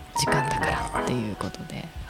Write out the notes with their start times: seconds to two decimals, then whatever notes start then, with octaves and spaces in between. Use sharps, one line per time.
0.15 A#5
0.27 G#3 B3 E4
0.38 A5
0.61 D#3 A#5
0.95 G#3 B3 E4